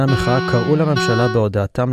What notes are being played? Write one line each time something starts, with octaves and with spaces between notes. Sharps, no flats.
F3 F#4
F#4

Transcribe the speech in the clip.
המחאה קראו לממשלה בהודעתם